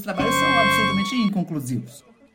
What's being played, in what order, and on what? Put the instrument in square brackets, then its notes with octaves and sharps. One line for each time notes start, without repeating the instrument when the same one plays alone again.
[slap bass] G1 F#3 C#4 [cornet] C5 [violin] C#6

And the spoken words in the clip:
trabalhos são absolutamente inconclusivos.